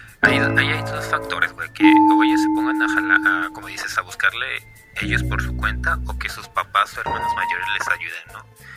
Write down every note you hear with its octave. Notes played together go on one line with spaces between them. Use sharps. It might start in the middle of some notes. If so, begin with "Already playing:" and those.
A1 A2 D#6 B6 E7
D#4 A5
B1
A#5